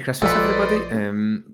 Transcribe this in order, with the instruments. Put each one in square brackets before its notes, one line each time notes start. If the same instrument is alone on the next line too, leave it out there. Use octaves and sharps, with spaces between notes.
[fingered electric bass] A#1 F3 [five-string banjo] A4 B4 [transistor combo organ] C5 D#5 [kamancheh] D5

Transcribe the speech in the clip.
Christmas, everybody. Um,